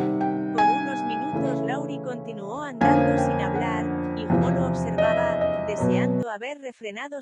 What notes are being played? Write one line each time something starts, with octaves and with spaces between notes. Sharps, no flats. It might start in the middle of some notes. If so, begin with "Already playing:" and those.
Already playing: C3 D#3 G3 F#5
G5
G#5
C#3 E3 A3 C#4 E4
F2 D3 F3 A#3 C#4 G#5
G5
F#5
E2 C3 F3
D#5
E5
D#5
B2 F#3 B3 C#5